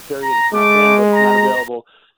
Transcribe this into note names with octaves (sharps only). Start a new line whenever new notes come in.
A#5
G#3 A3 D6
A#5